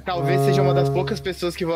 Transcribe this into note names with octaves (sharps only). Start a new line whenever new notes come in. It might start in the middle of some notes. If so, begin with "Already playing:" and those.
C#3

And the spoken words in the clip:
talvez seja uma das poucas pessoas que vão